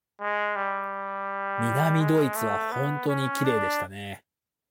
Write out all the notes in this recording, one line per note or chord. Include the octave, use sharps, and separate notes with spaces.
G#3
G3
G#3
A3
B3
C#4
D4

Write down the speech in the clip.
南ドイツは本当に綺麗でしたね。